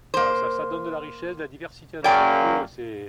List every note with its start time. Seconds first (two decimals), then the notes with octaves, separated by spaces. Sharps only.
0.14 A#3 C5
2.04 F#2 C#3 A#3 D5 G5